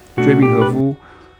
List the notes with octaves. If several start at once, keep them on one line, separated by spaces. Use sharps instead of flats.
B2 A3 D4 F#4
G4
B4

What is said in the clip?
椎名和夫、